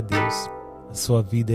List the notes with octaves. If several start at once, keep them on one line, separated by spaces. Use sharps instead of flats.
D#4 G4 A4 B4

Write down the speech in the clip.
Deus. A sua vida